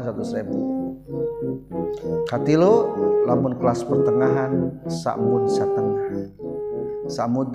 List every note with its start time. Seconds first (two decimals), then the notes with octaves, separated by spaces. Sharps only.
0.14 C2 C3 E3 A#3
0.45 G2 E3 C4
0.76 F2 C3 E3
1.08 E2 C#3 E3 A#4
1.39 C#2 C3 E3
1.70 F2 E3 G#4
2.01 E2 E3 A#4
2.33 C#2 C#3 E3 G#4
2.64 F2 C3 E3 G#4
2.95 G2 E3
3.26 F2 C#3 E3
3.58 F2 E3 F4
3.89 F2 C#3 E3 G#4
4.21 C2 C3 E3
4.52 F2 C3 E3
4.84 E2 E3
5.14 C2 A#2 G4
5.46 C#2 C#3 E3
5.76 C#2 C3 E3
6.08 G2 E3
6.39 E2 C#3 E3 G#4
6.71 C2 A#2
7.01 E2 C#3 E3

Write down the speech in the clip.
100 ribu. Katilu lamun kelas pertengahan samud setengah. Samud